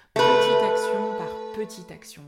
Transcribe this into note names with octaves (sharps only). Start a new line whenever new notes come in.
A3 B4